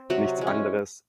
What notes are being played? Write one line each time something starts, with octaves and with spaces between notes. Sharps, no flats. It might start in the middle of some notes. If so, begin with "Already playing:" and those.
Already playing: C4 C5
C3 F#3 F#4
E3 G#3
C#4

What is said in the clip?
nichts anderes.